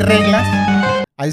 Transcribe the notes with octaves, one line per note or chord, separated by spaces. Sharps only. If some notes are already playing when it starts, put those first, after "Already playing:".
Already playing: G2
G3 D#5
G3
G2 A5
G3 G#5
G3 F#5
C5